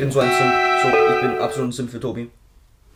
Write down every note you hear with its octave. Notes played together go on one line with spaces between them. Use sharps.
F#4 E5 G5 E6 B6
A4